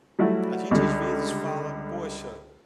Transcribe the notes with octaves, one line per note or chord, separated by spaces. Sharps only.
F#3 G3 A3 E4 F#4
C#2 D3 G3